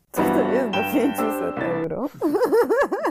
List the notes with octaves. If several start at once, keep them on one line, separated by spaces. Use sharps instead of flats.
G2 E3 F#3 G3 B3 C4
G2 G5 E7 G7
D4 G4 C5 E6
C2 E4 A6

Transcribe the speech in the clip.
Co to jest do 500 euro?